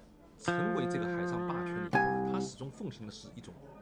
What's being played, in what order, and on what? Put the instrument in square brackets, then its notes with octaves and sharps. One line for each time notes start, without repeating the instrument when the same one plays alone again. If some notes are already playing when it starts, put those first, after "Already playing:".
[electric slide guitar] F3
[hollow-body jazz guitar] C2 G#5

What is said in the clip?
成为这个海上霸权了以后呢，他始终奉行的是一种